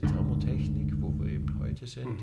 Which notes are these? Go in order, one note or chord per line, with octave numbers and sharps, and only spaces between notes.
F#1 D2 G#2 D3